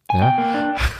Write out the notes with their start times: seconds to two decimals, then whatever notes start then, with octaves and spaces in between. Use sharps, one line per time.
0.10 G#5
0.21 B2 G5
0.38 A#3
0.54 D4